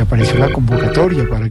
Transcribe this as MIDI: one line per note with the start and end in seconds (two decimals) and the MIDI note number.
0.20 0.54 48
0.20 0.54 51
0.20 0.54 66
0.20 0.54 72
0.20 0.54 79
0.20 0.54 85
0.71 1.04 51
0.71 1.04 66
0.71 1.04 67
0.71 1.04 75
0.71 1.04 88
0.71 1.04 90
1.08 1.33 66
1.08 1.33 69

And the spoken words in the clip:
apareció la convocatoria para